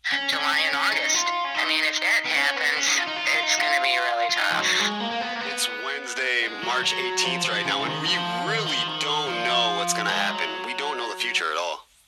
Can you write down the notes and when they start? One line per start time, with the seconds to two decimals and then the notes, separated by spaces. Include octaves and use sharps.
0.12 C#4
0.32 C#4
0.53 C#4
0.73 C#4
0.93 D#4
1.14 F4
1.45 C#4
1.55 D#4
2.25 B3
2.36 C#4
2.56 B3
2.76 C#4
2.87 D#4
2.97 F4
3.07 D#4
3.16 F4
3.25 D#4
3.34 F4
3.43 D#4
3.58 F4
4.30 F4
4.39 D#4
4.50 F3
4.60 F#3
4.80 G#3
5.00 A#3
5.11 A#3
5.21 B3
5.36 A#3
5.41 B3
6.43 G#3
6.63 F#3
6.84 F#3
7.24 F3
7.45 F3
7.65 C#3
7.79 F3
7.85 D#3
8.05 F3
8.46 D#3
8.66 F3
8.87 D#3
9.27 F3
10.09 G#3
10.29 F#3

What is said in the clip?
July and August. I mean, if that happens, it's going to be really tough. It's Wednesday, March 18th right now, and we really don't know what's going to happen. We don't know the future at all.